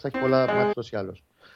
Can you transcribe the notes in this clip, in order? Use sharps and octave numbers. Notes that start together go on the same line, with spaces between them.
C4
G#3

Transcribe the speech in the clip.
Θα έχει πολλά μάτια τόσο ή άλλω.